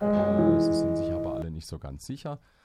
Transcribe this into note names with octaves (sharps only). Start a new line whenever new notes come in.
G#3
G#3
E3